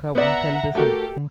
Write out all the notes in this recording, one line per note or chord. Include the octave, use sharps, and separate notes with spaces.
B3 D5 E5 F#5 A#5
A3 F#4 G4 A4 A#4